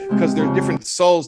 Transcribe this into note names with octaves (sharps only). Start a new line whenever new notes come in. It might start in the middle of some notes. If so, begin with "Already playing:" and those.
Already playing: G4
C3 F3 G#3 C4
F2 C#3 F3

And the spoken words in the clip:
Because there are different souls.